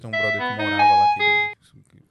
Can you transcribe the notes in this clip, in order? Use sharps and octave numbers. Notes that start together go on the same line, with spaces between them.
E5
B3
D#4
G#5
G#4